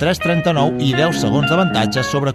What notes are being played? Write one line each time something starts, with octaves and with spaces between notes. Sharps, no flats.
D#5
B2
F4
C#2
F5
G#2
C#5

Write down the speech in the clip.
3.39 i 10 segons d'avantatge sobre